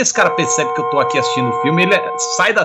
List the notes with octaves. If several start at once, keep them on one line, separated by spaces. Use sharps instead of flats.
A#4 F#5 C6